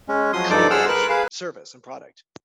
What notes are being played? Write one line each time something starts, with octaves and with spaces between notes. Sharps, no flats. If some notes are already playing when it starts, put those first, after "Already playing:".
G#3 C#4
F3 F#3 C6 D#6
G2 F3 D#4 A4 D5 D6
G#4 C5 F#5 E6 F6
A#4 B4 F#6
G#4 B4 F5